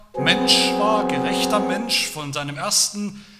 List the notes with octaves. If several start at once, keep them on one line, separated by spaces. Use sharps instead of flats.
F#3 B3 C4 G#4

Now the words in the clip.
Mensch war, gerechter Mensch von seinem ersten